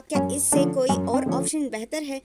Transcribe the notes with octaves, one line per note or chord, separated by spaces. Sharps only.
F#2 C#4
D3 F3 A3 C#4 D4
F#2 C#4
C4
D3 F3 A3 C#4